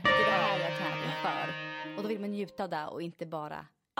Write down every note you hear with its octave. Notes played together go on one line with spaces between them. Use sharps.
D#4 A#4 C5 D5 A#6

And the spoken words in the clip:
Det är det Ja. här jag har tränat inför. Och då vill man njuta av det och inte bara